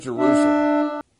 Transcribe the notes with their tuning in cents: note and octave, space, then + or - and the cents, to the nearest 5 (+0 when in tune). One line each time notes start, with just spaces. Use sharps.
D4 +15 E5 +0